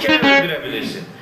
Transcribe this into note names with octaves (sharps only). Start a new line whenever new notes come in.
D#4
C#4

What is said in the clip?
kere öldürebilirsin.